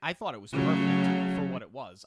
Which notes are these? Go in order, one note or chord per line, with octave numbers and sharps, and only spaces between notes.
C#3 F#3 A3